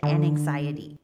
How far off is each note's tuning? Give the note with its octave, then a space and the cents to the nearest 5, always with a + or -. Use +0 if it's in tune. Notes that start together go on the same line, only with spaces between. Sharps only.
D3 +25